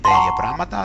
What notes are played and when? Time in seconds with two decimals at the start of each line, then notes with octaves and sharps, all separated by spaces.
0.05 C6
0.08 A5
0.11 F#5
0.14 C#6
0.17 A#5